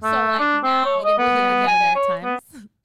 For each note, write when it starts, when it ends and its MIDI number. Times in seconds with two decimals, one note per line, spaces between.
0.03 0.36 57
0.39 0.57 62
0.63 0.81 60
0.85 0.98 73
1.04 1.14 75
1.18 1.63 59
1.67 1.93 80
1.95 2.13 73
2.24 2.35 59